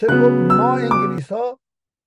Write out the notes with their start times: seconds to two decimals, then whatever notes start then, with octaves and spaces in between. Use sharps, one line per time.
0.08 C#3 F#3 B3 F#6
0.50 E6
0.91 D6